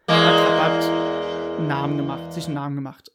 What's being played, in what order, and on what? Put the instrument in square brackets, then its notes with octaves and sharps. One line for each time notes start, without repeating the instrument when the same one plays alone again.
[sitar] E2 G#3 A#3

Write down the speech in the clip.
hat Rabat einen Namen gemacht, sich einen Namen gemacht.